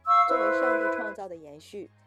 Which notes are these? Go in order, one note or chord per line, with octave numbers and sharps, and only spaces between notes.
F5 C#6 E6
E4 B4 C5